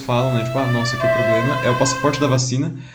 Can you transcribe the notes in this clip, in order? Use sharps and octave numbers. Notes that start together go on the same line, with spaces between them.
E5
D5
C5 E5